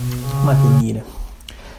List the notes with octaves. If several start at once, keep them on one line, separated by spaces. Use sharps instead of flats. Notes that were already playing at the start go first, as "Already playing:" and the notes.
Already playing: B2
C#3